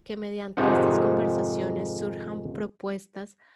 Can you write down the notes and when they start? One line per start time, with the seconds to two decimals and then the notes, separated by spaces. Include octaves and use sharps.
0.57 F2 G#2 C3 D#3 F3 F#5